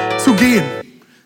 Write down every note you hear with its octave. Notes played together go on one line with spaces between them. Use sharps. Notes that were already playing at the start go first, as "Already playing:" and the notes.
Already playing: A2 F#3 B4
D5
A4
B4
A4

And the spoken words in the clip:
zu gehen.